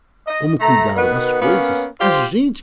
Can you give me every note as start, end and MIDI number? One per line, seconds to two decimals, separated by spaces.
0.27 0.52 75
0.60 0.90 57
0.60 0.90 82
0.96 1.40 51
0.96 1.40 59
0.96 1.40 66
0.96 1.40 71
0.96 1.40 75
1.42 1.86 58
1.42 1.86 59
1.42 1.86 61
2.00 2.26 65
2.00 2.26 67
2.00 2.26 72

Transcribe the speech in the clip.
como cuidar das coisas. A gente